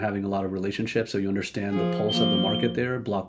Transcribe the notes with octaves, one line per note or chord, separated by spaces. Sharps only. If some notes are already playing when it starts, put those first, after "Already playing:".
F3 G#4
F3 A#3 G7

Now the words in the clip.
having a lot of relationships so you understand the pulse of the market there, block